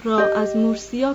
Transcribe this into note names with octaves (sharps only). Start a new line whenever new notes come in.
G4 D#5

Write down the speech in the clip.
را از مورسیا